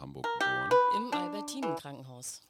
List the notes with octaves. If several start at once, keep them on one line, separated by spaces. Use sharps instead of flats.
A#4
G4
B4
D4
E3